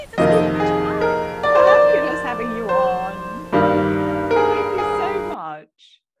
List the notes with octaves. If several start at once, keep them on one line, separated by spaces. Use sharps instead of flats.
F2 C3 D#3 A#3 D#5
G#4
A#4
D5
C5
D5
C5
G2 D#3 G3 A#3
A#4
G#4
G#4